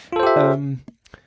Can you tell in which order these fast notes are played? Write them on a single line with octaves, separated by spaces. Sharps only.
F4 A4 C5 G4 E5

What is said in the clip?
Ähm,